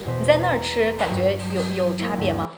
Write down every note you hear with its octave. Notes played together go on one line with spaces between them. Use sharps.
E2 B2 C5 B6
E5 A#5 A6 B6
G2 F#3 F#4
A#3 E4
D2 G2 B6